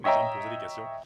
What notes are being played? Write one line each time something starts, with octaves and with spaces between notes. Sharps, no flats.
C#5 D#5 E5 G5 A#5